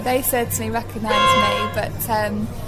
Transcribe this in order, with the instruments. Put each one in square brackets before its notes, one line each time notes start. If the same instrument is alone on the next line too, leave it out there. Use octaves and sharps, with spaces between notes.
[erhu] C5 [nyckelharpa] C#5 F5